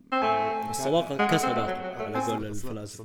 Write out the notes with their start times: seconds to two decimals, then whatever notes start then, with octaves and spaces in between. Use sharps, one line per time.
0.12 C4
0.22 A3 G#5
1.19 G#3 F#5
1.31 A3
1.43 C4
1.55 A3
1.67 F#3
1.83 F#3
1.99 A3
2.14 C4 G#5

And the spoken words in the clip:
يعني الصداقة كصداقة على قول الفلاسفة.